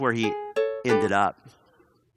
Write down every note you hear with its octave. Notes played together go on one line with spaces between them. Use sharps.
G#4
A4 C#5
D4 G4 A4 B4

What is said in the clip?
where he ended up.